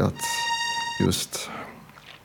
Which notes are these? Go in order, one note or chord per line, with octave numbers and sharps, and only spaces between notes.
A#5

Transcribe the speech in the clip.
Att just